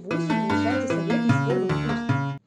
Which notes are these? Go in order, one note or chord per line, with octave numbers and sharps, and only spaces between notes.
E3
A3
G2
C4
E3
A#3
C#3
F#3
D2
A#3
C#3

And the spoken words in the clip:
вуза и получайте советы из первых уст.